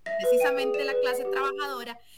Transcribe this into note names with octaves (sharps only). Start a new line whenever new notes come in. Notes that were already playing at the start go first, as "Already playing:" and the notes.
E5 A#6
B4
G5 D#7
G#4
D5 E7
B4
F#5
G4